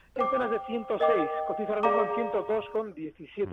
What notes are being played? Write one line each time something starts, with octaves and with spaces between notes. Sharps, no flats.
C5 G5 D6
A#4 D#5 G5 D6
G#4 D5 F5 A#5 D6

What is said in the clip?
en zonas de 106, cotiza ahora mismo en 102,17.